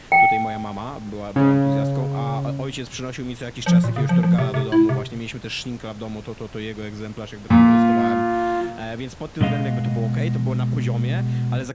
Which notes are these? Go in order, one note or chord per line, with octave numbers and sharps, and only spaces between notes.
G5
C#3
F3
A#2
C#3
F3
F3
C3
C3
E4
C3
A#2 F4
B2 G#3 D#5 F5